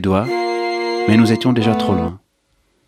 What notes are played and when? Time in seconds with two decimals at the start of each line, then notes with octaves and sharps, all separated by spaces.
0.25 A#3 F4 C7
1.60 A3 B3 B4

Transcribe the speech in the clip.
doigts, mais nous étions déjà trop loin.